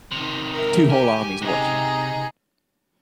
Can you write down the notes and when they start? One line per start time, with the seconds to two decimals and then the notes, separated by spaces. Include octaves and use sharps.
0.11 C3 D#3
0.52 A#4 E5
0.90 G4 G#5
1.42 C3 D#4 G#4